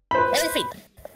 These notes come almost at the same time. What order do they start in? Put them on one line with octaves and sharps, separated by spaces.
B5 C5 B4